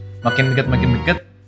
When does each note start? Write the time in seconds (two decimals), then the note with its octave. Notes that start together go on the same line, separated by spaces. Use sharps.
0.24 B2 B4 F#6
0.65 D#2 F#3 A#4